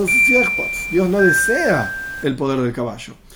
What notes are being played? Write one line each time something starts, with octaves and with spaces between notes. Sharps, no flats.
D7
G6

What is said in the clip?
Dios no desea el poder del caballo.